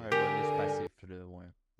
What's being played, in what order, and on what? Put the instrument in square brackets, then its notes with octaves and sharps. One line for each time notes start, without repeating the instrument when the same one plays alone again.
[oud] D3 [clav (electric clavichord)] G4 [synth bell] A#4 [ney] G#5